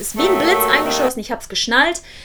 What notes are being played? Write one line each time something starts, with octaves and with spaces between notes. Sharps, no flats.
D#2 D#3 F#3 A3
D#2 D#3 A3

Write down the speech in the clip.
ist wie ein Blitz eingeschossen, ich habe es geschnallt.